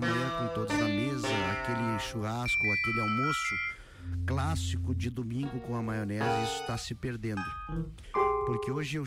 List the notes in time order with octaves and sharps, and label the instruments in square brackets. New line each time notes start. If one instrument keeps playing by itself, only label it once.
[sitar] E3
D4
C3
[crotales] D7
B6
E6
E6
F6
C7
[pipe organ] F2
[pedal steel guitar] A#3 F#4
[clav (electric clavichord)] C#3 [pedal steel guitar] A4 [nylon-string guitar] A#4 G5 [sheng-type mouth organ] F#5 D#6
[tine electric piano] G#5 D#6 G6
[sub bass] E1 [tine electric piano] D#3 E3
[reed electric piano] G4 G#4 C6 D6